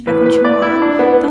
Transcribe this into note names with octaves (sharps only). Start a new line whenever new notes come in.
A2 E3 B4
B4
D5
E4
D4
B3